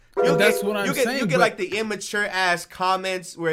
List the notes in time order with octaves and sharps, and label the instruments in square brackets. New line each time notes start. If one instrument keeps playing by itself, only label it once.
[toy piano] F4 G4 G#4 B4 D#5 F5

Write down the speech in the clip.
And that's what I'm you get, saying, you get like the immature ass comments where